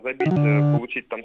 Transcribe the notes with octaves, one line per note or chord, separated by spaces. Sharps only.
F#4
D#3
F#3
D3